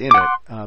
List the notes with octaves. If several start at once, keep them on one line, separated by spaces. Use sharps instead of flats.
F#5 C6 D6 F#6